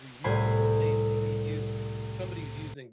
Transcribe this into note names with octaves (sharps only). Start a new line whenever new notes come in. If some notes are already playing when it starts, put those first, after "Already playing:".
C2 A2 C5 G#5 B5